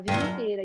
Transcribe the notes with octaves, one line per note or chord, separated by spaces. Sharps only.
G2
E2
F#2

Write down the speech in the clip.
vida inteira,